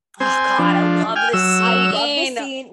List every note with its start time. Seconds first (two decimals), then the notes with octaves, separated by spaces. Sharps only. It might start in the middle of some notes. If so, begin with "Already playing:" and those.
0.20 C4 C5 G#5
0.59 F3 D4
1.16 G5 G#5 F6
1.33 F#3 E6